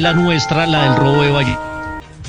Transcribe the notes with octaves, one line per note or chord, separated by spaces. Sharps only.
A4 F5 G5
B3 D#4 B4 A5
A#4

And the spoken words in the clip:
la nuestra, la del robo de Valle.